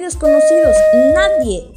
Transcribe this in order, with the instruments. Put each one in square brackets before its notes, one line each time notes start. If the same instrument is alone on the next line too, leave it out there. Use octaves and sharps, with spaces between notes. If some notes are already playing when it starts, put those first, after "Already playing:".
[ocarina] D#5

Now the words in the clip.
desconocidos. Nadie,